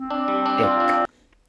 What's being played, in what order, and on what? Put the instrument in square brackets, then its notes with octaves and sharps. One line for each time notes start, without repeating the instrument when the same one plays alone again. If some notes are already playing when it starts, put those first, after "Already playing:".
Already playing: [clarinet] C4
[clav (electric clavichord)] D4
G3
D4
F4
D4